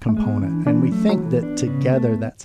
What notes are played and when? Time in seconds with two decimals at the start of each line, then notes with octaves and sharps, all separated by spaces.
0.09 A3
0.17 G#3
0.25 B3
0.41 E3 C#4
0.55 D4
0.67 E3 D4
0.80 C#4
0.92 F#3 A3
1.09 F#3
1.17 E3
1.26 A3
1.42 B3 D4
1.67 C#3
1.92 A3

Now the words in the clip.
component, and we think that together that's